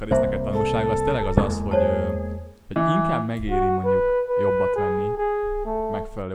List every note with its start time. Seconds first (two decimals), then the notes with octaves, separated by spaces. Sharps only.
0.11 C2 A#3 C5 E5
0.53 A4
1.37 E2 G#3 A#3
1.71 G#4 C5 C#5 A5
2.76 E3
3.50 F#4
3.85 B4
4.28 B4
4.76 G#4
5.18 G#4
5.65 A3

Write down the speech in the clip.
a résznek egy tanulsága, az tényleg az az, hogy hogy inkább megéri mondjuk jobbat venni megfelelő